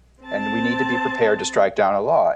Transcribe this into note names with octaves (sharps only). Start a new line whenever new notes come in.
C4 A5